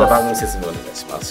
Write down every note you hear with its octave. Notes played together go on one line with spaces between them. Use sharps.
G5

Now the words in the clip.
じゃあ番組説明お願いします。